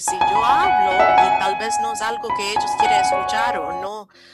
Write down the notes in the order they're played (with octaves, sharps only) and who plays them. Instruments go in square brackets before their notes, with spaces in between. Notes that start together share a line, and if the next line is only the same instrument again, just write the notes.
[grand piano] G#5
G#5
B5
G#5
F#5
F#5
E5
F#5
G#5
B5
G#5
G#5
F#5
C#5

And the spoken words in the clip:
si yo hablo y tal vez no es algo que ellos quieren escuchar o no